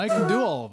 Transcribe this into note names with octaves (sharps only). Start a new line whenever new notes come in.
E5
A#4
F#4